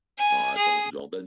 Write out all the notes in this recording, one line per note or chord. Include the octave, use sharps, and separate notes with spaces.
G#5
G#4